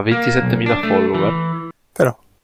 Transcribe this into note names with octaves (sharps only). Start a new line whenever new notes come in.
A#3
B1
D4
A3
E3